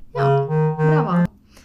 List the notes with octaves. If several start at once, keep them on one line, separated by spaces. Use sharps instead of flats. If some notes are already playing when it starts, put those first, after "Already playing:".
C#3
D#3
D#3
F3